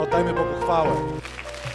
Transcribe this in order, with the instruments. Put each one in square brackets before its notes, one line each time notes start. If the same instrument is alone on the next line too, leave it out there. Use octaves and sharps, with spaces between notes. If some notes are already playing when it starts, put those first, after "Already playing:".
Already playing: [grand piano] A#2 G4 G#4
A#2 F3 A#4
C5
A#4
C3 D#3 A#4